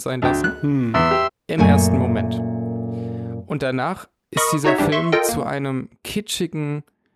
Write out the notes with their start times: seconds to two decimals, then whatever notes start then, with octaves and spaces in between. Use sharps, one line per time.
0.22 D2 G5
0.44 F#6
0.94 E2 E5 C6 E6
1.11 G4
1.58 F#2 A#2 A3 G#5
4.37 A#4 D#5 B5 C#6 D#6
4.64 D#4 F#4 C#5 E5
4.78 G#2 E3 G3 D4 G4
4.92 E5 C6 C#6
5.12 F4 A4 A#4 D#5 G5
5.29 A#3